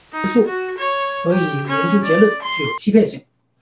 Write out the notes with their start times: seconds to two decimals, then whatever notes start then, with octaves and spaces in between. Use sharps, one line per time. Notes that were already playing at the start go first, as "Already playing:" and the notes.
0.13 D#4
0.47 F#4
0.78 C#5
1.31 G4
1.67 C#4
2.04 D5
2.42 C6